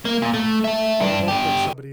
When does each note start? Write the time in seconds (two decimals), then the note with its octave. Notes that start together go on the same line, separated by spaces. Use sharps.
0.05 A#3
0.22 A#2
0.34 A3
0.64 E5 A5
1.00 G2 D4
1.28 D3 G4